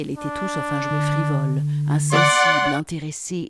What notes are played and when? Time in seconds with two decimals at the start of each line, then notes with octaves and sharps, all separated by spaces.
0.17 D4
0.91 D3
2.12 D5 F#5 C6